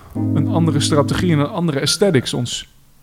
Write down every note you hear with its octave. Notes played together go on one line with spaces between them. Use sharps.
G#2 A3 C4 D#4
E3 F6